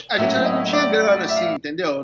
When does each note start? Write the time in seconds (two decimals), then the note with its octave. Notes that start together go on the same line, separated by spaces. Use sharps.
0.17 A2 F#3 A#3 C#4 E5
0.45 D#5
0.73 D5
1.29 E5
1.36 F5